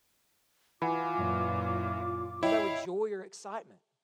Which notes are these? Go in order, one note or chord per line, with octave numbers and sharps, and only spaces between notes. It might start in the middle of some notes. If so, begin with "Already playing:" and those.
E3 F4 F#5 G#5 B5 D6
F#2 A#2
E4 C#5 D#5 F5 G5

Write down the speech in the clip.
Anybody with joy or excitement?